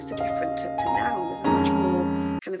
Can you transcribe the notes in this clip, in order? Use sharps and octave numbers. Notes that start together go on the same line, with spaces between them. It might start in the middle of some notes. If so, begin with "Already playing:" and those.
Already playing: D#2 C#3 A#3
D#5
F5
D#5
G#5
A#5
G#5
F2 D#3 G#3 C#4 A#5